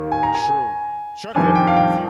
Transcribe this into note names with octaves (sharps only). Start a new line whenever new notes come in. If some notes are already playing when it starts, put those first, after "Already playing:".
Already playing: D#2 D#3 A#3
G#5
A#5
G#5
F2 D#3 G3 D4 G#5
G5
F5
G5